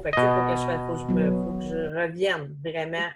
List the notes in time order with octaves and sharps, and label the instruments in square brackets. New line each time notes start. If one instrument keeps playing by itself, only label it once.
[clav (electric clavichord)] B2 D#5
[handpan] F#3 B3